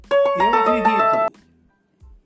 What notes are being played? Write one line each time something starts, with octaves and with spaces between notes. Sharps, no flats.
C#5
C#6
A#5
A4
D#5
A5
E5
E5